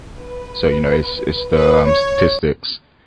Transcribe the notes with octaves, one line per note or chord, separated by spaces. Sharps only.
B4
B4
C#5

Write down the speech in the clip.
So you know, it's it's the um, statistics